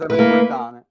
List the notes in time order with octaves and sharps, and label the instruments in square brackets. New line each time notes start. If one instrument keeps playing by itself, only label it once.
[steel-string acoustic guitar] B4
E4
A#3